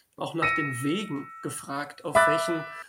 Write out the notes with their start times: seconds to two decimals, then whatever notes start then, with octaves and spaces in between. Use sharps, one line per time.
0.42 E6 A#6 C#7 D#7
2.15 E5 B5 D6 F#6 A6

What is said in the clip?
auch nach den Wegen gefragt, auf welchen